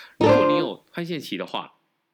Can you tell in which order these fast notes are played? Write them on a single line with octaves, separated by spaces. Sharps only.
D#4 A4 D4 C5 F4